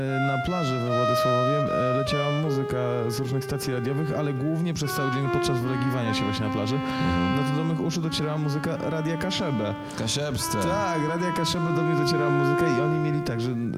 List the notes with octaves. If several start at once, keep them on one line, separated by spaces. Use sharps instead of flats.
F5
E5
D#5
D#5
D5
G#4
G4
F#4
F4
C#4
C4
C4
C#4
C#4
D4
E4
E4
F4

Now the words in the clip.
na plaży we Władysławowie e, leciała muzyka z różnych stacji radiowych, ale głównie przez cały dzień podczas wylegiwania się właśnie na plaży, no to do mych uszu docierała muzyka Radia Kaszebę. Kaszebsce. Tak, Radia Kaszeby do mnie docierała muzyka i oni mieli tak, że